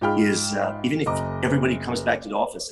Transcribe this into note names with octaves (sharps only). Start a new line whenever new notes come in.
G#2 F4 G#4 G5 B5 F6
F#1 D#5 A#5 D6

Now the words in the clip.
is uh, even if everybody comes back to the office